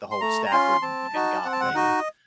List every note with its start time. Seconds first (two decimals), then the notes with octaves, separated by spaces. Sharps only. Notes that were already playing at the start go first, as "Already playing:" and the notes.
0.11 C6
0.21 A3 A#5
0.46 A#5
0.52 C#4 F4 C6
0.82 C4 A5
1.14 D#4 F#4
1.45 C4 F#5
1.53 A5
1.61 F#5
1.75 D#4 F#4 D#5